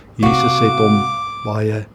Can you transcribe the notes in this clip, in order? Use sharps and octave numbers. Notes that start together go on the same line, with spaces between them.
C3 C4 F#4 F5 D6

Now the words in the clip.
Jesus het hom baie